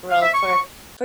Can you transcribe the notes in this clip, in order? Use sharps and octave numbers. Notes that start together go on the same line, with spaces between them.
F5
E5
C#6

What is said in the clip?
role for for